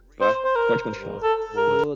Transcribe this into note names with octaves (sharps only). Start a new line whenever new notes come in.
C5
C5
A#4
A4
A#4